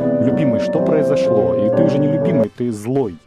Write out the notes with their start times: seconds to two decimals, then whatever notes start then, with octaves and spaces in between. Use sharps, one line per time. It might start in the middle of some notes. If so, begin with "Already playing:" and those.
Already playing: C3 E3 G#3 B3 E4 D5
0.26 F#3 A#3 D#4
0.74 E3 G3 C4 E4 C5
1.23 B2 G#3 C#4 F4
1.72 B2 G3 A#3 D4 C#5
2.20 A2 E3 G3 A#3 C#4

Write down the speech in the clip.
любимый, что произошло? И ты уже не любимый, ты злой.